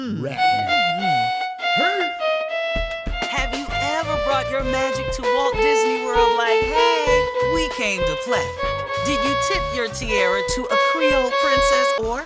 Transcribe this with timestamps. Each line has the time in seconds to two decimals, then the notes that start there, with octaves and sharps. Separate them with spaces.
0.38 F#5
0.68 F5
1.00 F#5
1.60 F5
2.20 D#5
2.50 E5
3.11 F5
3.72 F5
4.03 D5
4.63 C5
5.24 B4
5.54 A4
6.15 A#4
6.46 A4
6.75 A#4
7.06 B4
7.36 B4
7.98 C5
8.28 B4
8.58 C#5
8.88 C#5
10.10 B4
10.70 C#5
11.00 C5
11.31 C#5